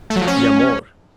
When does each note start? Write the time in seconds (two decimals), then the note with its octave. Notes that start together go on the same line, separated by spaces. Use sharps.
0.10 A3
0.16 F#3
0.22 F3
0.27 C#4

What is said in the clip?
y amor